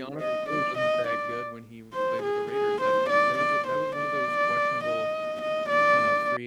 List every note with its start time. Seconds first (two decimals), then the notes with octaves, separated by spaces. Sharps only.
0.21 D#5
0.49 D5
0.78 D#5
1.08 D5
1.94 C5
2.22 G#4
2.52 G#4
2.81 C5
3.09 D5
3.39 D5
3.67 C5
3.96 D5
4.84 D#5
5.42 D#5
5.70 D5